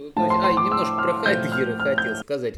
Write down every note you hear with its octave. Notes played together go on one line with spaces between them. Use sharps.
A2 F3 A5
C6
C6
D6
E6
F6
A2 F3 G6
F6
F6
G6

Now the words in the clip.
то есть, а, немножко про Хайдегера хотел сказать.